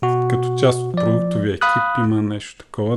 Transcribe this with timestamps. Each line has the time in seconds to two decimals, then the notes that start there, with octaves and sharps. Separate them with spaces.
0.02 B2 F#4
0.94 F3 D5
1.61 F5 B5 D#6 F#6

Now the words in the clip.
като част от продуктовия екип има нещо такова.